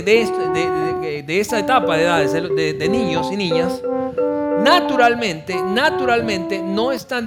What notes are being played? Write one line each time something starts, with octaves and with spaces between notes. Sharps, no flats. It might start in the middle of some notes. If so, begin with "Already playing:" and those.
Already playing: A4
E4 F#4
E4
F#5
F#5
D4 A5
B4
G4
G4
C4 G4
A5
C4 B4
C4 B4
D4 B4
B4
A5
D5
F#4 C6
F#4 A5
E4 D5
D5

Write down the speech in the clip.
de, de esta etapa de edades de niños y niñas, naturalmente, naturalmente no están